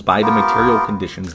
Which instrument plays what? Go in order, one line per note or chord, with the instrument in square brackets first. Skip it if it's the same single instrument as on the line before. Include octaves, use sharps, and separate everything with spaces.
[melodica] B3 F4 G4 A#4